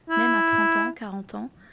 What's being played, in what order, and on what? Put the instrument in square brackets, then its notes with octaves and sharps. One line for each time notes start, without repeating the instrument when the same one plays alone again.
[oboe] E4